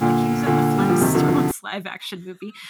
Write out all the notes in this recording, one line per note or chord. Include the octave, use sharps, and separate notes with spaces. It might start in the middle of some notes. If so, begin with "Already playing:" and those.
Already playing: A#2 D3
A#2 D3
G3
F3
C3 D#3
D3 F3
D3 F3